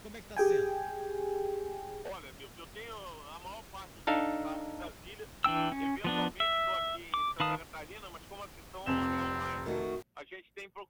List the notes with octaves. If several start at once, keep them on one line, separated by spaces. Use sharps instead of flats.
G4 G#4 G5 G#5
D4 D#4 A4 F5
E3 D4 G5 E6
C#4
F3 B3 D4
E5
D6
D#3 B4 F5 A5 D#6
F1 F2 C4 E7
D#3 A3 F#4